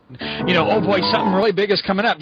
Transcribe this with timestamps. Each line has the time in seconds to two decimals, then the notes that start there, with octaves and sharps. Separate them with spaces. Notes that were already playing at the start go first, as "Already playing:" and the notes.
0.21 D2
0.39 C3 D#3 G#3 B3
0.59 G#2
0.77 D#3 G#3 C#4
0.97 G2
1.03 B5
1.11 A#5
1.15 D#3 G#3 C#4 A5
1.26 G#5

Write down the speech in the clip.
You know, oh boy, something really big is coming up.